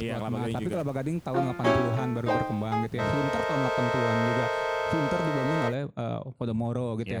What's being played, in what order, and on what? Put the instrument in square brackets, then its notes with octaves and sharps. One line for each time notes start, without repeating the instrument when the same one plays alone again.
[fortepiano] F3 F4
F#3 C#4 E4 G4 C#5
A3
D#4 C5 G5
G#4
[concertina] A4 A#4 C5 D#5 E5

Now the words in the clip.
Iya, Kelapa. Gading Tapi juga. Hmm. Kelapa Gading tahun 80-an baru berkembang gitu ya. Sunter tahun 80-an juga. Sunter dibangun oleh eh, Podomoro gitu Iya.